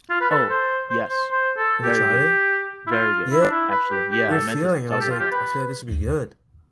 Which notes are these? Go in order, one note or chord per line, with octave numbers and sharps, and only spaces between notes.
F4
B4
A4
C5
C5
C5
C5
A4
G4
E4
F4
E4
D4
E4
B4
G4
G4
A4
A4
G4
F4
G4
B4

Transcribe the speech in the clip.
oh yes, Have Very you tried good. it? very good. Yeah. Actually, yeah, I meant feeling. to I was like, that. I feel like this would be good.